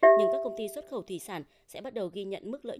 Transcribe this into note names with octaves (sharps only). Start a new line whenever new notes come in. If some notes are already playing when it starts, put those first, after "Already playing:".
G4 E5